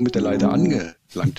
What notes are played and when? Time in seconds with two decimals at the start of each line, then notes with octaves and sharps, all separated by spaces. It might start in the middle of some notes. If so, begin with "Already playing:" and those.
Already playing: F#4
0.14 C#3 G#3
0.33 B2
0.41 C#3 G#3